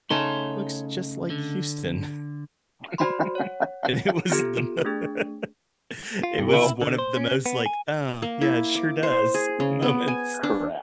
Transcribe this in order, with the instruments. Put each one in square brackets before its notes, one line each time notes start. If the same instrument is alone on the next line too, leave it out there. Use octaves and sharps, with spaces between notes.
[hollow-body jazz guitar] C#3 A3 D#4 [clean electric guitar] C#5 C6
[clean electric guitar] D3
[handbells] F#4 C5 D5 B5 C6
C#5 F#5
B3 F4 G4 A4
A3 D4 G#4
[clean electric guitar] F4
G2
E4
D3
C5
C#4
B3
G#5
[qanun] A#3
E4
D6
C5
G#4
C#3
B3
G#5
D4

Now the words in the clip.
looks just like Houston." and it was the it was Well- one of the most like oh yeah it sure does moments Crap.